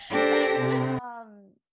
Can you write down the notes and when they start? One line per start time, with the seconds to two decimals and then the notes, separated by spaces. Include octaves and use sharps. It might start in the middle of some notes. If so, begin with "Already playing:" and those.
0.11 D4 G4 A4 C5 A#6
0.59 C3